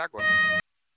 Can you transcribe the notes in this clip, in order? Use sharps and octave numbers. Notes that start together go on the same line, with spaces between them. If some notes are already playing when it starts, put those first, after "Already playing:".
D#5